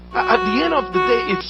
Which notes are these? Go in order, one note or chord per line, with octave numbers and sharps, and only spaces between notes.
F#4
F#4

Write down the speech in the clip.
at the end of the day it's